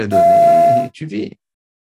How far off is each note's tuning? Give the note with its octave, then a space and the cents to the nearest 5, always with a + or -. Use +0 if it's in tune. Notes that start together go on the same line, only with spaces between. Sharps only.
F5 -40